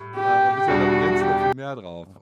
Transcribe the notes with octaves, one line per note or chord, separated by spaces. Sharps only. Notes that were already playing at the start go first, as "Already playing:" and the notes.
Already playing: A2 G3
G4
E2 B2 G3 D4 F#4
G4